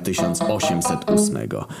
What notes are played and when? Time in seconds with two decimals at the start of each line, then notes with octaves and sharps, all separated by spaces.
0.18 E3
0.41 E3
0.63 D#3
0.85 B3
1.08 G#3